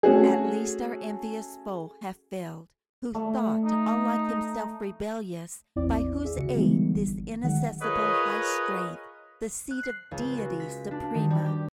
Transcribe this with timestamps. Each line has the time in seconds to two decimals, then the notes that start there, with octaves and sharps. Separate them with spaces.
0.03 A3 C#4 F#4 G#4
3.15 A3
3.65 D#4
5.76 A1 E2 C4 E4 D5 D6
6.23 G#1 G#4 E5
6.36 C#2 C#3 F#4 C#7
6.55 D3 E3 G3 G#3 B3 D#4
6.97 G#1
7.44 D#3 F#3 G#3 F#5
7.82 F4 G#4 A#4 B4 C#5 D#5
9.71 F#6
9.83 C7
10.11 C#2
10.38 F#4
10.60 B6
10.91 D4
11.15 D#3
11.30 G3
11.46 G4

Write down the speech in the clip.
At least our envious foe hath failed, who thought, all like himself rebellious, by whose aid this inaccessible high strength, the seat of deity suprema,